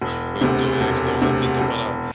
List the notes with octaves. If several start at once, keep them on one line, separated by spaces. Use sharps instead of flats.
E1
D2 C3
E1
D2 C3
E1